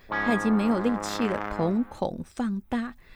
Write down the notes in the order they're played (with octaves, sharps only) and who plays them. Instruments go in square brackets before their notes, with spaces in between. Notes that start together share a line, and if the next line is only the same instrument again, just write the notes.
[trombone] G#2 [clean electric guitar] F3 C#4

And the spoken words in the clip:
他已经没有力气了，瞳孔放大，